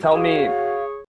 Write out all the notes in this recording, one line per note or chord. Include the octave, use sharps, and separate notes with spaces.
F#4 G#4 C#5 F5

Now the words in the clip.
tell me